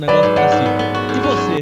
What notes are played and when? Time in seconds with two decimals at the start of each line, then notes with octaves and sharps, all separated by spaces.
0.08 F#3 B4 D5
0.23 G#2
0.36 F#3 D5 F#5
0.52 G#2
0.66 B3
0.79 B3
0.94 F#4
1.09 G#2
1.23 C#4
1.37 F#3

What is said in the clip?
negócio para si. E Pode você?